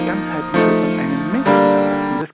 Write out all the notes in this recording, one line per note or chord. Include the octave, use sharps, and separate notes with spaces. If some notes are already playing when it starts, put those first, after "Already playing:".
Already playing: F3 A#3 D#4
F3 A3 D#4
D3 G3 A#3